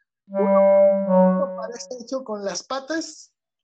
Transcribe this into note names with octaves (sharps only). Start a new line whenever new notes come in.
G3
F#3